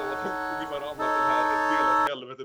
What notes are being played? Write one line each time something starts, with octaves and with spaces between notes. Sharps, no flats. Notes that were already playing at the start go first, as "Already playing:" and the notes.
Already playing: D#4 A4 C#5 F#5
D#4 A4 C#5